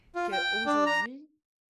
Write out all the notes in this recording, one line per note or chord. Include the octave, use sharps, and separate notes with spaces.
F4
G5
D4
A#5